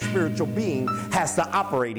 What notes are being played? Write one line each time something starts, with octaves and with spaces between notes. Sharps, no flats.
G2 A#2 G#3
E6